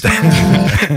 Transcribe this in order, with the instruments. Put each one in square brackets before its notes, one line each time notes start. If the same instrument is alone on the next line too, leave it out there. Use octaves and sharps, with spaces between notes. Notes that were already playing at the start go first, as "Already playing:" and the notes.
[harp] A3
F3
C2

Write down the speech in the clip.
tout le temps. tout le temps.